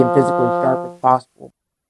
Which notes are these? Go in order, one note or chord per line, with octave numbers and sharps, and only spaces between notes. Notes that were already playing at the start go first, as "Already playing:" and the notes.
Already playing: F3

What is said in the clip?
and physically sharp as possible.